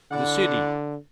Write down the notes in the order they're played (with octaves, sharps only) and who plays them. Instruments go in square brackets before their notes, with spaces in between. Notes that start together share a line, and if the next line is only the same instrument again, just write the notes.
[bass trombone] D3 [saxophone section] E4 D5 F#5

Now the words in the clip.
the city.